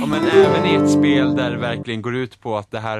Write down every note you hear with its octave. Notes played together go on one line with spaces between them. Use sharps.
E4
F4
G4
G2 D3 F3 A4